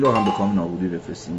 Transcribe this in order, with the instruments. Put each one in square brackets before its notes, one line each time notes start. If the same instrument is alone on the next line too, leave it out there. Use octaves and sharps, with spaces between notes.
[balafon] C6
G5
G#5